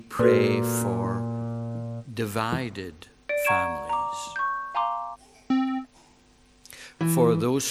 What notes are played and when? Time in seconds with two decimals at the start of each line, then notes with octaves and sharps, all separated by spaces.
0.19 A#2 F#4 A4 B4
3.29 D5 D7
3.45 F#5 A#5 C#6 G#6 D7 E7
3.89 A#5 D6
4.36 C#6 G6
4.75 F5 G#5 A#5 C6 D6
5.50 C4
7.01 E3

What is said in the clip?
pray for divided families. For those